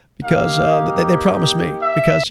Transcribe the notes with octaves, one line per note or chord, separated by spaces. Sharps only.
A#3 D#4 G4 F5
E5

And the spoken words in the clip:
because uh, they they promised me because